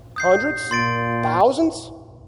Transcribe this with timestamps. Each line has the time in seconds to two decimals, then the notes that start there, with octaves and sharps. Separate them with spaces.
0.16 D#6 G6 C7
0.71 A#2 C6 A6 D7